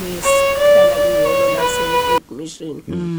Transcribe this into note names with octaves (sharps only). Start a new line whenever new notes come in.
C#5
D5
D5
C#5
B4